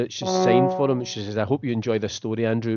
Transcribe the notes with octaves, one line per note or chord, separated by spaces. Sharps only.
F#3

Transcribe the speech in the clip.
It's just signed for him. She says, "I hope you enjoy this story, Andrew.